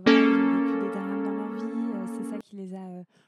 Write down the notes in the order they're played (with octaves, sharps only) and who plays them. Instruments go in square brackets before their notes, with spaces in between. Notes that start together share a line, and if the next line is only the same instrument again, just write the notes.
[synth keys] A#3 C#4 A4 A#4